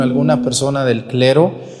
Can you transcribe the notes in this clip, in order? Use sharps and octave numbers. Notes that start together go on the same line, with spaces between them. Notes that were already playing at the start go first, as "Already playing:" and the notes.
Already playing: B3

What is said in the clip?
alguna persona del clero